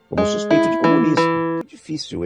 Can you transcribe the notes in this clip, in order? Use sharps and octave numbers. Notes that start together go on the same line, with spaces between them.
G#3
E4
E3
E3